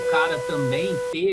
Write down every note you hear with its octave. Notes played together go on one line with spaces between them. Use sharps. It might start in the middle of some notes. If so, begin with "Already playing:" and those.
Already playing: B4